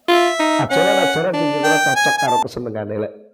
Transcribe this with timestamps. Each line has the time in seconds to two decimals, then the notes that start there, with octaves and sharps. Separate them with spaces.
0.08 F4 E5
0.39 D#4
0.70 C#4 F#5
1.34 D4
1.64 G5
1.95 G#5
2.18 G#5
2.27 A5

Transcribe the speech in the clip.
ajaran-ajaran sing kira cocok karo kesenengan elek.